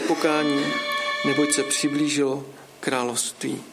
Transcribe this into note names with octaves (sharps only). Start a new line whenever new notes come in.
D5 C#6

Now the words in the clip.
pokání, neboť se přiblížilo království